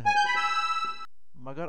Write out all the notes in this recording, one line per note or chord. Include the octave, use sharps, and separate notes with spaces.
G#5
G6
B5
E6